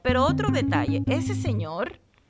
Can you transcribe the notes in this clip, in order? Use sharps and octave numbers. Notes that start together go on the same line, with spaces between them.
F2 B3
D3 C4
G#2 C4
C#4
G#2
D4
G#2 C#4
G#2 C4
G#2
G#2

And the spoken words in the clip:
Pero otro detalle, ese señor,